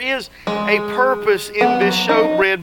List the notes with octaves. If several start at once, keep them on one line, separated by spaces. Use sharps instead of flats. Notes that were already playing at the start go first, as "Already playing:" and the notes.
G#3
B3
F#3
D#4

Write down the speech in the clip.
is a purpose in this showbread.